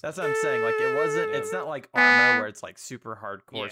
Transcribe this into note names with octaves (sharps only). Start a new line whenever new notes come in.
A4
B3 G#5